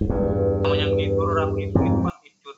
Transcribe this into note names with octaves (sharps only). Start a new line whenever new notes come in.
G#2
E2 G2
F2 G#2